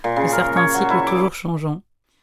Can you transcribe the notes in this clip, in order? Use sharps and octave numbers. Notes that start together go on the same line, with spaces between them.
A#2
C#3
A#4
C#5
F#3
E4
D6